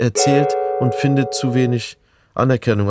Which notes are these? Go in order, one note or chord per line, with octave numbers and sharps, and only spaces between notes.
G#4 A4 B4 C#5 F#5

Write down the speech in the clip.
erzählt und findet zu wenig Anerkennung.